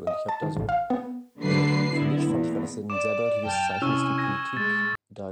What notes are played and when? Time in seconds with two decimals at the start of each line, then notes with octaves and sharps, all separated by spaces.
0.07 D#5
0.29 A5
0.43 D#3
0.57 A1
0.69 F5
0.90 B3
1.40 D3 F#3 A3 D4 B4 C7
1.90 D3 B3 E4
2.28 E2 A#2
2.90 D5 D6 E7
3.46 F#2 G5 A5 F6
3.82 C3 C#4 E4 G#5 C#6 E6 F6
4.17 E6 G#6 A#6
4.57 A#2 G#3 A6